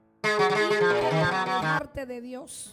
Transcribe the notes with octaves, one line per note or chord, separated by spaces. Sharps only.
G#3
F#3
F#3
G#3
G#3
F3
A#2
B2
D#3
F3
F#3
F#3
D#3